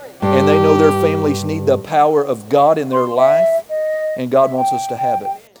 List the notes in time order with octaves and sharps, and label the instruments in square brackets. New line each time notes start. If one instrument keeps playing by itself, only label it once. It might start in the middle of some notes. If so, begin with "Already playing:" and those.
[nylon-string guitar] G2 [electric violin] G4
[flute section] C6
E5
D#5
E5
G5